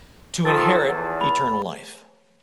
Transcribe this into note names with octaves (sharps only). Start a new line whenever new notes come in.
D#3 F3 A4 A6
E2
B5